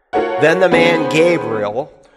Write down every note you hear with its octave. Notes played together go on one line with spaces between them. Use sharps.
F4 F#4 A4 A#4 C#5 F#5
D#3 B3 C#4 G#4 B4 C5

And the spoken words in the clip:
then the man Gabriel,